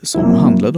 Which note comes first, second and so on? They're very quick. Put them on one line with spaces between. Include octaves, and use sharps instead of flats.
E4 F#3 C3 A#3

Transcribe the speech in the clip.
som handlade